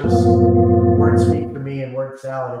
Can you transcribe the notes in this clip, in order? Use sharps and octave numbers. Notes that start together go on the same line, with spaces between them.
F#2 A2 F3 A#3 B3 F4